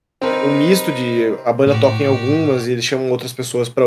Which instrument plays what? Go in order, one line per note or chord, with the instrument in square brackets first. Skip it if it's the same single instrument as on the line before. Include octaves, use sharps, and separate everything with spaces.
[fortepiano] C4 A#4 [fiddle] D#4 B4
[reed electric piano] A2 [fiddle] F#4 G4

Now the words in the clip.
é, um misto de a banda toca em algumas e eles chamam outras pessoas para